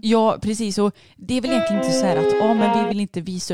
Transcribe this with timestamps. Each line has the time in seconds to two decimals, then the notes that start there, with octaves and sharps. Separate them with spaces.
1.47 E4
1.76 C4
2.09 G#4
2.59 A#3